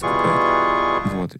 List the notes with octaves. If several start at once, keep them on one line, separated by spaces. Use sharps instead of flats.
B2 E3 G3 F4 G#4 C#6